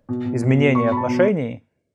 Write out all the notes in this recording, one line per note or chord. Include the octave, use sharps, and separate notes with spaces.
B2
B2
B2
B2
B2 C#6
B2 B5
A5
B2